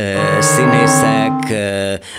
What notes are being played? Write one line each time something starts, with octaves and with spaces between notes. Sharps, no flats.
D3 D#3 C#5
C4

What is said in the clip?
színészek,